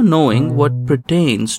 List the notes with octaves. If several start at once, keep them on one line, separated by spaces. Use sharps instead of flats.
B2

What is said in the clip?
knowing what pertains